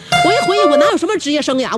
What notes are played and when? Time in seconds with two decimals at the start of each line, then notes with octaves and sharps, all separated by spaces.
0.12 F5
0.58 D5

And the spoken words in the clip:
我一回忆，我哪有什么职业生涯？